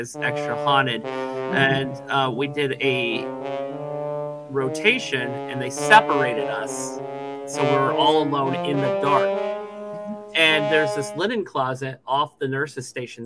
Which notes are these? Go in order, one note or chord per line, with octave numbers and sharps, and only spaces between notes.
D3
C3
C3
C#3
D3
C#3
C3
C#3
D3
D#3
C#3
C#3
D3
D3
C#3
C3
C#3
D3
D#3
F3
G3
G3
G#3
G#3
G#3